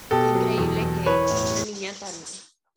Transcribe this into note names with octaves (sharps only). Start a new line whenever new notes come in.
B2 G4 A4
F#3
E2
E2
E3 B4 C#5
A2